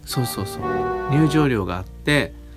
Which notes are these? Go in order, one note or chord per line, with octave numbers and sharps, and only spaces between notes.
D#2 G4
D#2
G2 F#4
G2
F#2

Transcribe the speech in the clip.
そうそうそう。入場料があって、